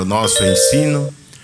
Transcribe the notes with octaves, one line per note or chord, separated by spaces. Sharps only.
A#4
D5
C5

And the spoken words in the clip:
o nosso ensino,